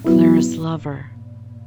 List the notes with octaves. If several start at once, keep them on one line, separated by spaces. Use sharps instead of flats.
F#3 B3 E4